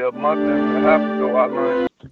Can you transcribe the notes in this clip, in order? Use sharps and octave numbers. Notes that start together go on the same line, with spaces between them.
A3 D4 G4 D5
C4 F4 B4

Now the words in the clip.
a month and a half ago, I launched